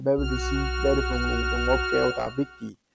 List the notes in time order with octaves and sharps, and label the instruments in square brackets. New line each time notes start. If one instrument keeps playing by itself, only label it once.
[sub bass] B1 [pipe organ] F#4 F6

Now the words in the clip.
hvad vil det sige? Hvad er det for nogle, nogle, nogle opgaver, der er vigtige?